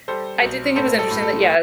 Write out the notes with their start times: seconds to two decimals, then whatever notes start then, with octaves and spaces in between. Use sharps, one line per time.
0.08 G3 A4 C5
0.42 B1
0.76 A2 A4 C5
0.99 A4
1.11 A2
1.22 A4